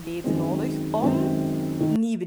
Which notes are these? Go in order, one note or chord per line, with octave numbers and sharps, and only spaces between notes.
F#2 D#3 G#3 C4
F#2 D#3 G#3 C4
D#3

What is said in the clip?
leven nodig om nieuwe